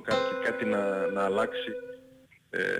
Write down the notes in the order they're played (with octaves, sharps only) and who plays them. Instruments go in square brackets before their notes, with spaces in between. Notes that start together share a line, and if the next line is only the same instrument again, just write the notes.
[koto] C4 [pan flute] B4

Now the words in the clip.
κάτι, κάτι να, να αλλάξει ε,